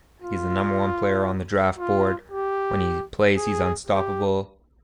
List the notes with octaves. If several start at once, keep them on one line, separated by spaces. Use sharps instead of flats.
F4
F4
G4
G#4
G4